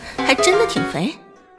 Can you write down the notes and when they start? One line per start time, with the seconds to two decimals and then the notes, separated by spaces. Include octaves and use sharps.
0.18 C4 G4 B4 C5 F#5 G#5
0.38 G#4 B4 E5
0.52 E3 F4 G4 A#4 F5
0.76 C#4 F#4 G#4 B4